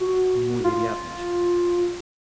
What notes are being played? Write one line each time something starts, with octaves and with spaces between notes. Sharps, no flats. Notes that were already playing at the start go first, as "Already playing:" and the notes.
Already playing: F#4
F4